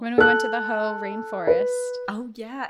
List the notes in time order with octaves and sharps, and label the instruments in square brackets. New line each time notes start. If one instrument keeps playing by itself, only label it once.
[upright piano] A4 F#6
B4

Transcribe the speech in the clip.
When we went to the Hoh Rainforest. Oh, yeah.